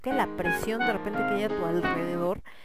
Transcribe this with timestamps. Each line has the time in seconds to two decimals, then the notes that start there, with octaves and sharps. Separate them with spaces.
0.10 G#2 D#3 G#3 F#5
0.45 G#3 C#4 F#4 A#4 G#5
0.80 G#2 F3 A#3 F#5
1.13 C3 D#3 G#3 C4 F5
1.49 G#3 D#4 G#4
1.83 C#3 G#3 C4 D#4 F#4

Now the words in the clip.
que la presión de repente que hay a tu alrededor,